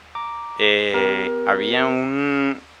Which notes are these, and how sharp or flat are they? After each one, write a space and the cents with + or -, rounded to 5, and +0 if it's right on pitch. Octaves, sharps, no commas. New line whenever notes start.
A#5 +0 D6 +0
B3 +35 G4 +0 A#4 +25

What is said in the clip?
eh, había un